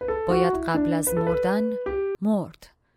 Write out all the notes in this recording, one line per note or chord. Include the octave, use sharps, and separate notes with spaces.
B4
A4
F#4
E4
D4
B4
A4
B4
G4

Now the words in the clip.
باید قبل از مردن مرد.